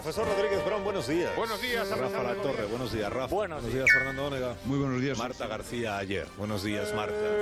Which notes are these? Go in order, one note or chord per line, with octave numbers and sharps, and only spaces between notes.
A#4 D5
A#4
G3
F#6 A6 A#6 C#7